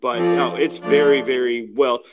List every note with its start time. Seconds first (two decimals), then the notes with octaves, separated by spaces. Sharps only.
0.15 F3 C4 F4 A4 D5
0.83 F3 A3 D4 F4 D5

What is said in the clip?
But oh, it's very very well.